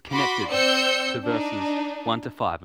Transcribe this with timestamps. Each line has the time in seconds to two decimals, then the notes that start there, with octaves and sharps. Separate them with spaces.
0.10 F#4 B5 C6 D6
0.47 C4 D5 E6 G6 C#7
1.24 D4 D#4